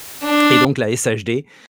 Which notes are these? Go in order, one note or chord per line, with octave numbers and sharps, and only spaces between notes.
D4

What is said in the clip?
Et donc la SHD